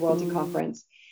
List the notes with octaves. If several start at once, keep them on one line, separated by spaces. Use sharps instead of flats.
F3